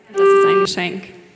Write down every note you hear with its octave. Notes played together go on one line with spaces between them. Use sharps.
G4